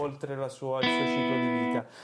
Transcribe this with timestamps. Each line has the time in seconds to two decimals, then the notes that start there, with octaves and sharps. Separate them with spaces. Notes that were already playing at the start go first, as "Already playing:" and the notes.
0.83 B3 E4